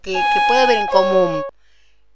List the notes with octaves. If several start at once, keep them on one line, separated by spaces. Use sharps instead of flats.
G#5
C#5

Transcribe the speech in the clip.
que puede haber en común